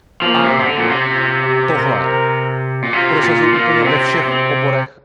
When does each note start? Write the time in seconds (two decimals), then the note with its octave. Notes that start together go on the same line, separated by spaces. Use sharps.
0.21 F3 A#3
0.44 C3
0.60 C3
0.66 D3 C4
0.78 A#2
0.90 C3
1.12 F4
1.42 G4
1.73 A#4
2.03 A#4
2.82 A#2
2.93 C3 F4
3.23 A#2
3.39 F4
3.54 A#2
3.84 C3 C4
4.29 C4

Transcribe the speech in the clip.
A tohle prosazují úplně ve všech oborech